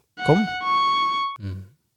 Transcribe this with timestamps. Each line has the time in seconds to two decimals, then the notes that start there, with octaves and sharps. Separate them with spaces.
0.19 F#5
0.63 C#6